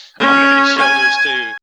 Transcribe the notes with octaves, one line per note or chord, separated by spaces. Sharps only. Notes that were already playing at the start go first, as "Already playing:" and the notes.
C#4
G#5